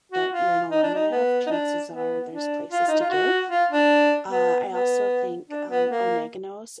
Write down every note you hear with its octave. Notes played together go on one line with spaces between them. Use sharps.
F#4
F4
D#4
D4
D#4
B3
D#4
D4
B3
D4
F4
D#4
F4
F#4
F4
D4
B3
B3
D4
B3
A#3